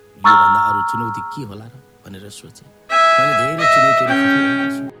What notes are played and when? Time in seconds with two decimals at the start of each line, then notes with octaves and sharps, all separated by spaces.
0.24 A#5 C#6 E6 F6 A6
2.89 E5 G#5
3.58 D#5 E5
4.07 C#4 G5